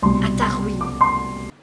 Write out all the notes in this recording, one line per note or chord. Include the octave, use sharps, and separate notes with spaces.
C2 B2 G3 C6
C6
D6
C6